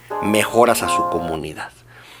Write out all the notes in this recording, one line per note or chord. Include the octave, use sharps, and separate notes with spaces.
G#3 D4 G#4 C5
F3 C4 F4 C5